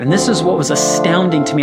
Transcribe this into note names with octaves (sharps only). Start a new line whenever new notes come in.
D2 D3 F3 C4
D3 F3 A3 D4 F4
A2 A3 C4 A4 F5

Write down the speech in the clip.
And this is what was astounding to me.